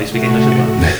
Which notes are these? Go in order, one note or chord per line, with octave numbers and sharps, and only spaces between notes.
A2 A3 F#4